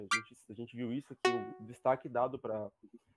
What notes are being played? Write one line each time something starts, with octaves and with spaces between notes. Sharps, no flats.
D6 F6 G6 B6 C7 D7
F#4